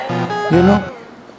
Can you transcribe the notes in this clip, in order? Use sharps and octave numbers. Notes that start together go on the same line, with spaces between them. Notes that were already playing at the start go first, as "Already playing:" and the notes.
B2 F3
G#4
F2 C3 F#5